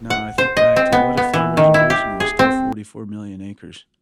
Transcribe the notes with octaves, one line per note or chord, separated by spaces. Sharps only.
F#5
C5
D#5
C4
B3
B3
E3
D#3
E4
G4
G#4
C4